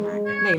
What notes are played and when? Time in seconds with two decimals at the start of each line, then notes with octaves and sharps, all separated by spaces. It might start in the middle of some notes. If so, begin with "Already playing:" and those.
Already playing: G#3
0.26 C#5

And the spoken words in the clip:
maken. Nee,